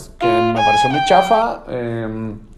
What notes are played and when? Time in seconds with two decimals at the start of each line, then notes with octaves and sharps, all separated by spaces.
0.21 F4
0.57 G#5
0.93 G5